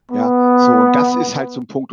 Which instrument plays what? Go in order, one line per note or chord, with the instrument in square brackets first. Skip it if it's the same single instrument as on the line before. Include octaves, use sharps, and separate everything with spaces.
[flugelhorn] B3